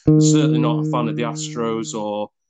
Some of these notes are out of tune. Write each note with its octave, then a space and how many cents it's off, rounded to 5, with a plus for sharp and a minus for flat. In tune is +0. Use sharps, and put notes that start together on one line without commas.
D#3 -20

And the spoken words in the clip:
They're certainly not a fan of the Astros or,